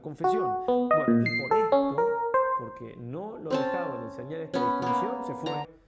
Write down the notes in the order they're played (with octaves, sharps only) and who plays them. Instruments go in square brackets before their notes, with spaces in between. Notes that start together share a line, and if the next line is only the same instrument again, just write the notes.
[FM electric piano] F#4
B3
D#5
A#2
C7
A4
C#4
A#4
C5
[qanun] C4 C#4 A5
B3 C#4
A#3 B3
D3 A#5